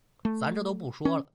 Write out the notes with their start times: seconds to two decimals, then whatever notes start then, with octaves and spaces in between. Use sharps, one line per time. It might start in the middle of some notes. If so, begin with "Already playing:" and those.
0.25 A3
1.05 C#4